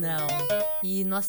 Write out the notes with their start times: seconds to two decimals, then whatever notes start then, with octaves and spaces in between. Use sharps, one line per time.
0.18 F#4
0.29 F4
0.39 B4
0.50 G#3
0.60 D#4